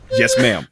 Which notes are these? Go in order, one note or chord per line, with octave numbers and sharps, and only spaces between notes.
C5
C5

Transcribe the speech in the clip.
Yes, ma'am.